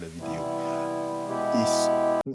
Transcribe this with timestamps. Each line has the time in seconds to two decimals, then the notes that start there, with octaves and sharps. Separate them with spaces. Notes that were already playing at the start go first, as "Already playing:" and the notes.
0.17 C3 E3 G3 B3 E4
1.27 B2 G#3 B3 E4 G4